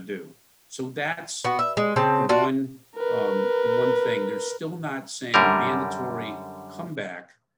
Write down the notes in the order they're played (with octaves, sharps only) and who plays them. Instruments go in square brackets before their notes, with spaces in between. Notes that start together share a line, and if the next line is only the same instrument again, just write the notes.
[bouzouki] B3 F#4
E5
G#3
C#3 C4 A5
D4 F4 F#4
[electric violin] A#4 B4
[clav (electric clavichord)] F#2 D3 G3 A#4